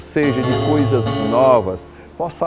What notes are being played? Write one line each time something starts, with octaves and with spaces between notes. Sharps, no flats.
A2
B2
A2 C#3
A2
A2 C#3